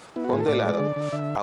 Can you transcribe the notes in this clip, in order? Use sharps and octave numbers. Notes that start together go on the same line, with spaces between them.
B3 E4
F#4
A2 G#4
A4
A2 D5
G#3
D3
D3
D3 E5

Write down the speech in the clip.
Pon de lado,